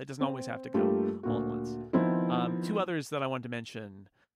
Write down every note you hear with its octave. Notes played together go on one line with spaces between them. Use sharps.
C4
G2 G3 A3 A#3 F4 G4
D2 A#2 F#4
D#3 F3 B3 C4 D#4 E4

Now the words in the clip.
It doesn't always have to go all at once. Um, two others that I wanted to mention.